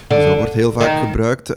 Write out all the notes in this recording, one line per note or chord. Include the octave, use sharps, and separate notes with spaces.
D3
D#3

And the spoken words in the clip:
Dus dat wordt heel vaak gebruikt.